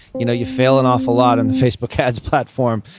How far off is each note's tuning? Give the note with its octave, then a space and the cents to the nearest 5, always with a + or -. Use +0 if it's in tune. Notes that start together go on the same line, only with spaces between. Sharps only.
C4 -5